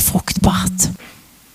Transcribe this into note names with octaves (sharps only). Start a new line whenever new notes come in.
G3
F#3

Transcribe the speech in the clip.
fruktbart.